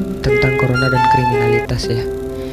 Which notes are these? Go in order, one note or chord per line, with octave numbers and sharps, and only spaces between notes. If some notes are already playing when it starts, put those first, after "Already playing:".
G#4
F6
A5
G#4